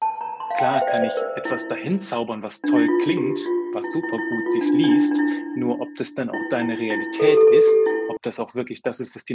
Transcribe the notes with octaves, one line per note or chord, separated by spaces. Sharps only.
A5
A#5
C6
F5
G5
E5
C5
D5
C5
A#4
E4
D4
E4
F4
G4
F4
E4
E4
E4
E4
F4
D4
D4
E4
D4
E4
E4
E4
E4
A4
G4
A4
A4
G4
E4